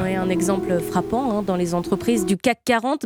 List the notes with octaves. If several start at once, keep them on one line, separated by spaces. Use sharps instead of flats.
B2 G#3 B3 E4
E4
F4
F#4
G#4
G4
F4
E4
F#4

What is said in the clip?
Un exemple frappant hein, dans les entreprises du CAC 40.